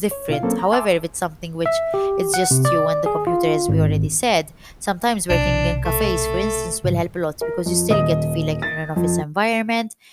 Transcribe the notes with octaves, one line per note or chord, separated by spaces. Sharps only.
C#5
B2 E4 F4 F5
F#3 A#3 C4 C#4 A4
A#5
E5 G#5 A5 C6 D6 E6
E5
G4
F#5
C3
D5
G#4
F4
G#1
B1 C3 D4
A3
G#2 C#3 F#3
A#4
F2
D#1 D#5 D#6
A6
F2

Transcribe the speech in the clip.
different. However if it's something which it's just you and the computer as we already said sometimes working in cafes for instance will help a lot because you still get to feel like you're in an office environment.